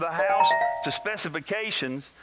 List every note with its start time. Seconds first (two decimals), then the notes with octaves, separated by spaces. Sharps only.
0.19 D5
0.30 G5
0.40 A#5
0.51 E5
0.61 F5